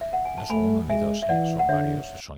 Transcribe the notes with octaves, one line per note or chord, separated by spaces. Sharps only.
E5
F#5
G#5
A5
A3 G#5 B5
G#3 E5 G#5
E5
E3 D5 F#5
F#5
D3 C#5 E5